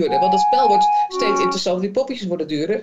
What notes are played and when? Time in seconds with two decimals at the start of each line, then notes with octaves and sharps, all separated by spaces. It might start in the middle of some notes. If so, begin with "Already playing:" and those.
0.06 F#5 G#5
1.10 C#4 F#4 G5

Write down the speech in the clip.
duurder, want dat spel wordt steeds interessanter, die poppetjes worden duurder.